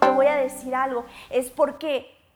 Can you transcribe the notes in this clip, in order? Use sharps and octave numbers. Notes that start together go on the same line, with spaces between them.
G3 C4 D4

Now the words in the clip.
Te voy a decir algo, es porque